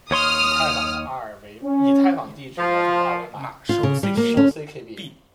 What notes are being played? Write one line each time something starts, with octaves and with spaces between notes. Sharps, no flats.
D#2 C#5 C6 D#6 F6
C#4
F3
F4
C#3
G3
A#3
C#4